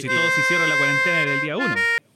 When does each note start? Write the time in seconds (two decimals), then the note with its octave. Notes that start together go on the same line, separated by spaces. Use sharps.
0.09 C5
1.26 C5
1.59 F4
1.76 A#4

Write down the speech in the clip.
si todos hicieron la cuarentena del día uno.